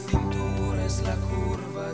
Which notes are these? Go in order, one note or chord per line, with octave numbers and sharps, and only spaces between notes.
C2 G2 D4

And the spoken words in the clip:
cintura es la curva